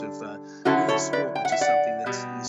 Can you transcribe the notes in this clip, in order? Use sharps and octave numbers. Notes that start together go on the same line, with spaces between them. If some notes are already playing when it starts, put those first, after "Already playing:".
Already playing: D3 G3 D4
D3 F#3 C#4 E4 F#4 A4
A4 C#5
B4 D5
G5
F#5
E5
D5 F#5
B2 G3 B3